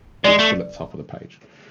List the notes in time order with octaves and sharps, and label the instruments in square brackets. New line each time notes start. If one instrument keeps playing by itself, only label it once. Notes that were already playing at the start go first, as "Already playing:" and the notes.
[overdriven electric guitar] G#3 [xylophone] D5
[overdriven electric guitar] A3